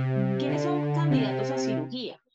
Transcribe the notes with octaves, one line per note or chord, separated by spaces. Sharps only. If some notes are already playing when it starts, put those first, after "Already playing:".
Already playing: C3
D3
C3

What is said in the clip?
¿Quiénes son candidatos a cirugía?